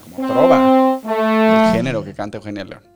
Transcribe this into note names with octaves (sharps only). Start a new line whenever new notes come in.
C4
A3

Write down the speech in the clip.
Como trova. El género que canta Eugenia León.